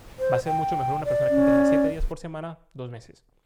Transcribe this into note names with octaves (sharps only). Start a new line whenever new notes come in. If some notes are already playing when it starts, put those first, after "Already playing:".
C5
G5
D5
C#4